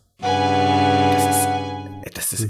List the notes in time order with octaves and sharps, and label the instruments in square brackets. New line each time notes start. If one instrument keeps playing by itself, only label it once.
[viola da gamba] G2 C#3 [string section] B4 G#5 [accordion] F#5